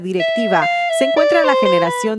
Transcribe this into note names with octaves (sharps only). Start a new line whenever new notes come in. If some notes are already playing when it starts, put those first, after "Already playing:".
E5
F5
E5
D5
C5
C5
B4